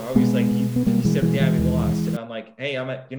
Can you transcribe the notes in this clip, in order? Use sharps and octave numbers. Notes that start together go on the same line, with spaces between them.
B2 G#3 B3
B2
B3
B2 G3 A#3
E3 G#3
B2 E3 G#3
E3 G#3
D#2